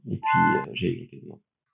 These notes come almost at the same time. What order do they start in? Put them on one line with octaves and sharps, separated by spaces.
A5 C6 F#6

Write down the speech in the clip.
Et puis euh, j'allais grimper demain.